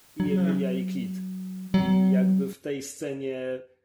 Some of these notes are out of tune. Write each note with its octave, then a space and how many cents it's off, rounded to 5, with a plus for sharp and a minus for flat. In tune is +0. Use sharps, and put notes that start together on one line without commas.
F#3 +15
F#3 +35